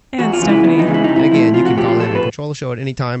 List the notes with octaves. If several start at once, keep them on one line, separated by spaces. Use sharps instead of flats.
E2 F#4
F4
C#3 E3 G#3
E4
E2 B3
D#4
C#3 E3 G#3
E4
C3 D#4
E4
F3 A3
C3 F4
F#4
F3 A3 G4
F4
B2 A4
B4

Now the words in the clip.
and stephanie And again, you can call in and control the show at any time